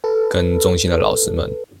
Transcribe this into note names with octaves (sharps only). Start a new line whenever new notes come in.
A4 B4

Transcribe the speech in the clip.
跟中心的老师们